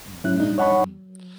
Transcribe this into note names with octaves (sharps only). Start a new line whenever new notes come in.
G#2 F#3 C#4 E4 E5 F#6
F#2 A#2 D4 D#4
C#5 D#5 F#5 A5 B5 C#6